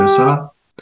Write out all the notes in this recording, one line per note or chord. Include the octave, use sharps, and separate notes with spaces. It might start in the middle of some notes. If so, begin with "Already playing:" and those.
Already playing: G4